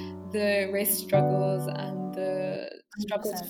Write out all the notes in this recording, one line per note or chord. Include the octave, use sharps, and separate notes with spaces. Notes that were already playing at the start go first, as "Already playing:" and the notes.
Already playing: F#2 D4
D3 F#3 B3 D4 D5 F#5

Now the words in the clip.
the race struggles and the struggles 100%.